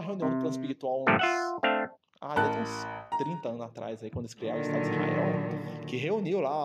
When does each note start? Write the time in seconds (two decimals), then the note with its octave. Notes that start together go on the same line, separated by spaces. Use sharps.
0.22 C3
1.07 G2 A#2 D3 F3 G3 A3
1.19 F4 E5 F#5
1.63 A3 C4 D4 F5
2.36 A1 A#4 A5 F#6
3.12 A#5
4.40 A#2 D3 D#3 F#3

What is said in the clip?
reunião do plano espiritual uns... Ah, deve ter uns 30 anos atrás, aí, quando eles criaram o Estado de Israel, que reuniu lá